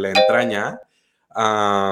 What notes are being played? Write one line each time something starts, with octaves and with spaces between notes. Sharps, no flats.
C5 D#5 G5 D#7